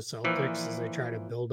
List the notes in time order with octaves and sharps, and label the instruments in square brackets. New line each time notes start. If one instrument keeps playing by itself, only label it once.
[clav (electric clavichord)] A#2 E3 F3